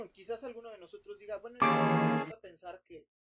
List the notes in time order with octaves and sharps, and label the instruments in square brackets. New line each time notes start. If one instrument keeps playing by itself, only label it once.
[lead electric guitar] D#2 [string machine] D#3 E3 C7 [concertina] C#4 G#4 A5 [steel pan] D6